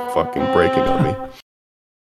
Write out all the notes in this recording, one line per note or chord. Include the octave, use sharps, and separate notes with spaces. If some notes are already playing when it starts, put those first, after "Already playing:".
Already playing: B3
C4